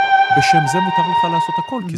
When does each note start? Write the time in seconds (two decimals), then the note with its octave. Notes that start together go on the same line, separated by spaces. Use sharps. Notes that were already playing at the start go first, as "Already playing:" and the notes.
Already playing: G5
0.67 A#5